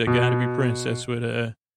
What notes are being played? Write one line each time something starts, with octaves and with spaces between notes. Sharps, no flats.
B2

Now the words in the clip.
I got to be Prince. That's what uh,